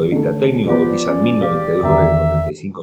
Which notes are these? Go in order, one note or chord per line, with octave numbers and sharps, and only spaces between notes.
D3 A3
F3 B3 G4 C5 D5
C#4
G4 F5
E2 D3 D#3 E5 G5 A#5